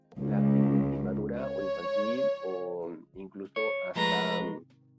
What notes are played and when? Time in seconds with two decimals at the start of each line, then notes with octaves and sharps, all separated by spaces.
0.17 C#2
1.42 C#5
3.56 C#5
3.96 F3 G#3 A3 B4 A#5